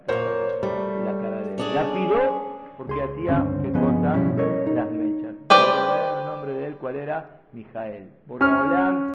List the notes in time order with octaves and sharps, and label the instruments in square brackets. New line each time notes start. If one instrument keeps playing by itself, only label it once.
[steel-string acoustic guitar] A#2 A#3 [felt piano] A#4 C5 C#5
[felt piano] G3 [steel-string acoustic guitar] A3
[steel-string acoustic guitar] C#4 D4 G#4
[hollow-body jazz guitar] C#2 G#4 C6
C#2 G2 D3 C4 C#4
G2 F3 B3 G#4 D#5
B2 F3 G3 C#4 E4
A4 A#4 C#5 D#5
D#4
[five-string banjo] G4 B4 C5 D5
[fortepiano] C#4 F6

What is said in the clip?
casa de él, la cara de él. Lapidot, porque hacía, ¿qué cosa? Las mechas. Y el verdadero nombre de él, ¿cuál era? Mijael. Boreolam